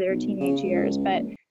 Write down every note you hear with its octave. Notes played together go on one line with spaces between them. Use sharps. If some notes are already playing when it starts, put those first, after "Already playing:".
B1
C#3
C#2
A#1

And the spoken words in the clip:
their teenage years. But